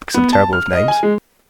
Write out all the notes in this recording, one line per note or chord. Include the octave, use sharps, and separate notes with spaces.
B3
A5
F6
D#5
G#5
G#3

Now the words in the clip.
because I'm terrible with names.